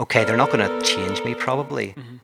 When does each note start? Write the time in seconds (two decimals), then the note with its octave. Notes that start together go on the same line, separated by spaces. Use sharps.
0.16 B3 A4 A#4 C5 D5 F6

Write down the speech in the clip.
okay, they're not going to change me probably, Mm-hmm.